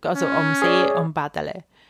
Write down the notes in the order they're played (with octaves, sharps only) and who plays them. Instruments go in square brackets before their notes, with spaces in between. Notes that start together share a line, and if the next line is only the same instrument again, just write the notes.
[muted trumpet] C#4
[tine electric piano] G#4 C#5 D5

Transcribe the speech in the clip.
Also am See, am Bädeln.